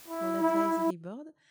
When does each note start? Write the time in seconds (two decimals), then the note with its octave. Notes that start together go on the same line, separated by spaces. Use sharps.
0.08 E4
0.40 E4